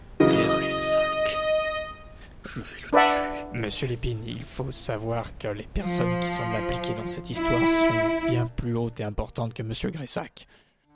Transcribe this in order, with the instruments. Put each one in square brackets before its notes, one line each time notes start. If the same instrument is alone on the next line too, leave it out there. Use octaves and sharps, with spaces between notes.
[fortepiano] C#3 E3 F#3 [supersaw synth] D#5
[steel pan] D4 B4 D5 E5 F#5
[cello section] F3
E4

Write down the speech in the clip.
Et, Gressac. Je vais le tuer. Monsieur Lépine, il faut savoir que les personnes qui semblent impliquées dans cette histoire sont bien plus hautes et importantes que Monsieur Gressac.